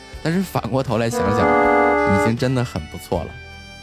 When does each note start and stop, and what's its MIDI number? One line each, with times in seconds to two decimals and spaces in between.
1.12 1.92 58
1.12 1.92 59
1.40 2.26 62
1.40 2.26 68